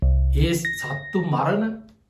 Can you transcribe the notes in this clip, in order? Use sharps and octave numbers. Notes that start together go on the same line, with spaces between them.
C2
A#6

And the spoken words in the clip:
ඒ සත්තු මරණ